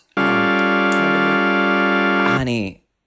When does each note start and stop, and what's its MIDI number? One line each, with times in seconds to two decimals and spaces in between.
0.17 2.37 55
0.17 2.37 61
0.17 2.37 65
0.17 2.37 69
0.17 2.37 74
0.17 2.37 77